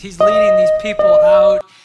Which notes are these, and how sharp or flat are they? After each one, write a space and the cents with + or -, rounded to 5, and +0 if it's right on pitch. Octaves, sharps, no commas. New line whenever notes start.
D#5 +0
D#5 -40